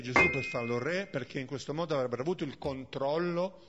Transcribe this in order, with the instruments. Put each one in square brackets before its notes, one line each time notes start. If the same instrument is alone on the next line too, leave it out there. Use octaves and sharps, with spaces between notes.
[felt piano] C7 D#7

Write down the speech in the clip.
Gesù per farlo re perché in questo modo avrebbero avuto il controllo